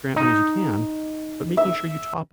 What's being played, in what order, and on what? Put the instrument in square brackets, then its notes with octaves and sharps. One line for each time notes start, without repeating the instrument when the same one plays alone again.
[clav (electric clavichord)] D#4
[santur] E5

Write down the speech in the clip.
grant money as you can, but making sure you top